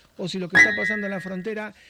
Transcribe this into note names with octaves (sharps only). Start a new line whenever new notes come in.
G#6 A#6 B6